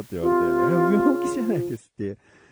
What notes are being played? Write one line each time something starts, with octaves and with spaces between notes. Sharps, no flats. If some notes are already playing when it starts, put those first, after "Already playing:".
C3 F4
C#3
F3